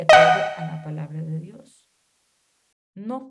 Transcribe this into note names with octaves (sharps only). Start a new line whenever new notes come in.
D#5 F#5